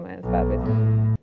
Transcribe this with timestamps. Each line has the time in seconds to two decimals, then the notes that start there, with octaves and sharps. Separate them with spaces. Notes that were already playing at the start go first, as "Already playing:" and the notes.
0.23 B1
0.62 A2